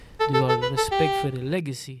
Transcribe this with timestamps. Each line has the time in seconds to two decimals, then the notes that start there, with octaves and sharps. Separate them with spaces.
0.20 A4
0.34 A4
0.49 A4
0.62 B4
0.77 A4
0.92 G4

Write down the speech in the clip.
du har respekt för din legacy.